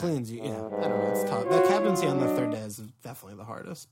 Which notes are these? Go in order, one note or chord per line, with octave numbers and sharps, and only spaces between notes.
A2
G#2 G3 B4
F4 F#4 C#5
F#3 F4
D4 D#5